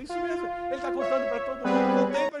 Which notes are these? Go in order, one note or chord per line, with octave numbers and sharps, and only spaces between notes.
F4
C#5 E5
G3 B3 C4 G#4 B4
C#5 A#5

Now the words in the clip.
isso mesmo. Ele está contando para todo mundo: Voltei para